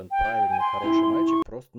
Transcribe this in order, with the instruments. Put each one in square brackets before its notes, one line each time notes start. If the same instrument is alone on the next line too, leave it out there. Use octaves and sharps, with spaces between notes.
[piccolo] G5
G#5
C6
[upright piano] E4
[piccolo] C#6